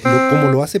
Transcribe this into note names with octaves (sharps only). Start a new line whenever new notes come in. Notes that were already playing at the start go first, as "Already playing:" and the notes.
C4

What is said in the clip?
lo cómo lo hace,